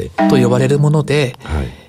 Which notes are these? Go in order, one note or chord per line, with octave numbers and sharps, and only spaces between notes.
G3 D#4 E5 G5